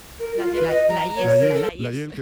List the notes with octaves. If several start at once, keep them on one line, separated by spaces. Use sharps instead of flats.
A#4
F4
B4
D#5
A#5
C#5
A#4
A4